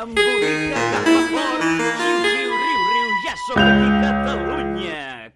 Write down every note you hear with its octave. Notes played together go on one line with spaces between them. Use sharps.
G#4
D#3
A#2
G#2
E4
D#4
E3
A#3
F4
G#4
B5
C#2 G6 F7